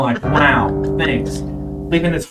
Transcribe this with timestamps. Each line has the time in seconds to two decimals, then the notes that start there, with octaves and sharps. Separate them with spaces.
0.23 G1 C2 F#3 G4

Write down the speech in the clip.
Like, wow, thanks. Sleep in this